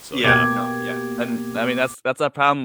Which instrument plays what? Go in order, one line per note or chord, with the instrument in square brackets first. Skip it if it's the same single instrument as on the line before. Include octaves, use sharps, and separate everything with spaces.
[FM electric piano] B2 A#3 G4 [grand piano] D6 G#6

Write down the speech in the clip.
So yeah. yeah, no, yeah, And I mean that's that's a problem.